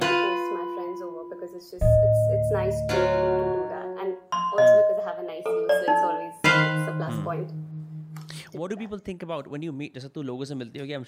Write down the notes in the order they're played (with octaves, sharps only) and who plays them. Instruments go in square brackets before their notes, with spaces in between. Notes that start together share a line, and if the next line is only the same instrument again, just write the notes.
[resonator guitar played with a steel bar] F4 B4
[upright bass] D2 A2 [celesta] D#5
[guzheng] F#3 F4 F#4
[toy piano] C6
D#5
A4
D5
D#4
[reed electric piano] D#3 [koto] B4 C5 F5